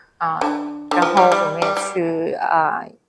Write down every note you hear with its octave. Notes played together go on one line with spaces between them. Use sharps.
D3
D3
F3
G3
G3
G3
G3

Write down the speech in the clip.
啊，然后我们也去啊